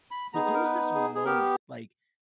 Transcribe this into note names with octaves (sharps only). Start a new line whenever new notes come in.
B5
B3 D#4 G#4 A#5
G#4
A#4
B4
G#4
G#4
B3 G4 A#4